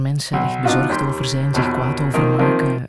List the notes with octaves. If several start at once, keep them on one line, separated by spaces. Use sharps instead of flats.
B1
B3 D4 D#4 F4 F#4
D#2 G3 G4 C6
A#1 D#2 B2
D#3 F3 A#3 D#4
C3 D#3 F3 A#3 F4